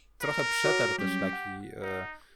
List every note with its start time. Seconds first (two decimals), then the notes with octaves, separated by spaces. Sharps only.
0.22 A#4
0.64 F#4 C#5 D6
0.98 F#3 G3 C#4 G4
1.33 F#5
1.83 D#4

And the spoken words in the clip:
trochę przetarł te szlaki, e,